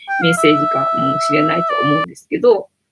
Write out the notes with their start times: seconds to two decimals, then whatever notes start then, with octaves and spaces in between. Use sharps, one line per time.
0.09 G5
0.22 F5
0.38 E5
1.70 D5